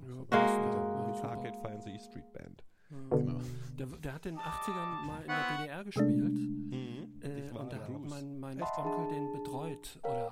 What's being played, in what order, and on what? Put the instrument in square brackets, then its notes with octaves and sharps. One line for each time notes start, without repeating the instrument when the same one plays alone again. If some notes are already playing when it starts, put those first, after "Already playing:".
[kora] G#3 A#3 F#4
[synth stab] B2 D3
[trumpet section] G3 D#5 D6 [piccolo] A5
[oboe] B3 [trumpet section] C4 E4 [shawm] F#5 [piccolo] C#6
[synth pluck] C3 G#3 A3 D4
[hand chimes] D#5 E5 F#5 A5 B5 C6
D4 G#4 A5
A#4 C#5 F5 G5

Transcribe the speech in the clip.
Ja, so passt, ja. Ja. Arcade Fire and the Street Band. Genau. Der, der hat in den 80ern mal in der DDR gespielt. Mhm. Äh, Ich war und da hat mein, mein Echt? Onkel den betreut oder